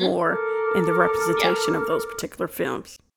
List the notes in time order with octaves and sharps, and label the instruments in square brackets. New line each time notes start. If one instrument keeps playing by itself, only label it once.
[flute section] A4 A#4 D6 F6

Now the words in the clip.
more in the representation yeah. of those particular films.